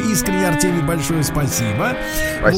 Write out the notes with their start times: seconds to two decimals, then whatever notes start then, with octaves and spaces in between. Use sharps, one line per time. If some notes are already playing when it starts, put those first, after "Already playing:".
Already playing: B3
0.24 D4
0.67 C#3
1.09 E3
1.51 C4
1.94 D#4
2.36 C3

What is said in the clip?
Искренне, Артемий, большое спасибо. Спасибо.